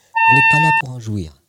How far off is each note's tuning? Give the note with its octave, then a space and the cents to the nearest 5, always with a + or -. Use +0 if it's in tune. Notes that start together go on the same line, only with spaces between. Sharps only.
A5 +40